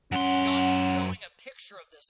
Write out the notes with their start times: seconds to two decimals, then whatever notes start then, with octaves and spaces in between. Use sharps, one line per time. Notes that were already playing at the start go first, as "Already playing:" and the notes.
0.12 F#2 C#4 F#5 C6